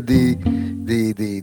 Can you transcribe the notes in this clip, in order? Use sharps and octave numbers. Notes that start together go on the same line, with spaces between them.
F#2 E3 G3 C4
F#2 A#3 C#4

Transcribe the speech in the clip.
des, des,